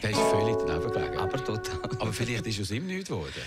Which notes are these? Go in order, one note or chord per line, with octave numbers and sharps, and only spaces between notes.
A3 B3 C#4 F#4